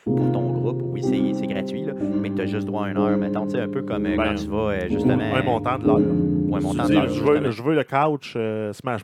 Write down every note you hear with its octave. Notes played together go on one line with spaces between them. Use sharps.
C3 D#3 A#3 F4 G#4
G3 C4 D#4 G4
G#2 G3 D4 G4 D5
D#3 G3 D4 G#4 C5
D#2 D#3 G#3
G#2 D#3 A#3 D4 G#4
F2 D3 G#3 D4 G#4
D3 G#3 D4 G#4 C5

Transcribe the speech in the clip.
pour ton groupe. Oui, c'est c'est gratuit, là, mais tu as juste droit à une heure. Mettons, tu sais, un peu comme euh, Ben, quand tu vas euh, Ou justement. un montant de l'heure. ou un Tu montant dis, de l'heure, je, veux, je veux le couch euh, Smash